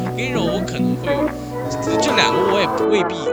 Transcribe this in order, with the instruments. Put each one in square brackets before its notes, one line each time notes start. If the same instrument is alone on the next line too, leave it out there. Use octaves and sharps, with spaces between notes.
[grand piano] A2 C#3 [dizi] D#5
[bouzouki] E4 [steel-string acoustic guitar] G4 A#4 A5
[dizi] C6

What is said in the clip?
跟伊人偶可能会有这两个，我也不未必，